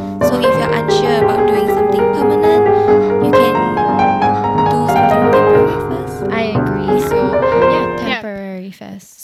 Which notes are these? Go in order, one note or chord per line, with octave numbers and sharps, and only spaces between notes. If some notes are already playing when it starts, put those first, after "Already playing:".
Already playing: G2
D#2 D5
C5
D#3
A#4
G#3 G4
G#4
D#2 G4
G#4
G3 G4
G4
G#4
G3
A#4
G#2 G#4
G#4
G#2
G4
G2 G#4
A#4
D3
C5
F3 A#5
G#5
G2
G5
G#2 G#5
A#5
D#3 A#5
G#5
G3 F5
G5
F5
D#5
G#2 A#4
C5
G#4
D2 A#4
C3
G3
D2
F2 G#4
A#4
C3
D5
C5
F3 A#4
C5